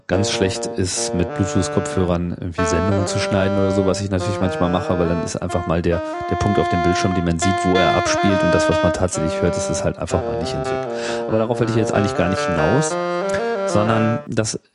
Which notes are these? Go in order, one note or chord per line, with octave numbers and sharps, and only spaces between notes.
A#2
A#2
A#2
A#2
D3
A3
G3
F3
G3
F3
D#3
D3
D#3
A3
F4
D#4
F4
F4
F4
D#4
F4
D#4
D#4
G3
C3
A#2
C3
C3
A#2
A#2
A2
A#2
A2
A#2
C3
D3
D3
D#3
F3
G3
A#3
G3
F3
D3